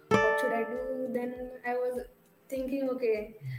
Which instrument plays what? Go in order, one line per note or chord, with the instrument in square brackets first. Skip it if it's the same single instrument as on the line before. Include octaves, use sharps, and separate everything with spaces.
[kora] A4 D5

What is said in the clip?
what should I do? Then I was thinking, okay,